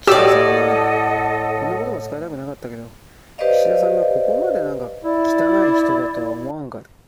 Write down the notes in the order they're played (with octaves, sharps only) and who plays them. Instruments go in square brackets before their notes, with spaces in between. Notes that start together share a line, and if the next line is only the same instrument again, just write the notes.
[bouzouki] A2 D5 [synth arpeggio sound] F#4 G4 E6 [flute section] A4 D#5 F#5
[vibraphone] G4 B4 C5 D5 D#5 F5
[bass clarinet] E4 [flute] D5